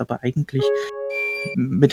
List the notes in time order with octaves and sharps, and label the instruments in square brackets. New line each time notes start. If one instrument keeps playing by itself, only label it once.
[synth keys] G#4 C#5
[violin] D7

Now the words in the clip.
aber eigentlich mit